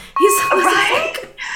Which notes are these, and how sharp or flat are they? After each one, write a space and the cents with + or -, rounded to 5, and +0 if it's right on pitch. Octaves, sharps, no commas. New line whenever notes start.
C#6 -20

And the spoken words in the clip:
He's Right.